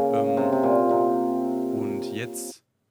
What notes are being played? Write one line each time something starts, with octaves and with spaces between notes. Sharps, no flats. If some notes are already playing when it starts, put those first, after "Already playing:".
Already playing: C#3 A#3
C3
C3
A#2
C3